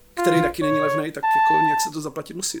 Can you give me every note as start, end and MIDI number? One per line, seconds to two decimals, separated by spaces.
0.18 0.48 65
0.62 1.00 73
1.24 1.86 81